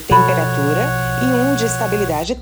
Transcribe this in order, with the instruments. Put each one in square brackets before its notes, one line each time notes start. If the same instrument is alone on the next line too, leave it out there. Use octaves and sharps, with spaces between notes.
[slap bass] B2 F3 [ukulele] F#4 A4 B5 [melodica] C#5 F#5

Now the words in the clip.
temperatura e um de estabilidade